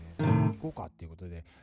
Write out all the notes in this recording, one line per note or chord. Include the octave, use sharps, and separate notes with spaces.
A2 C3 D#3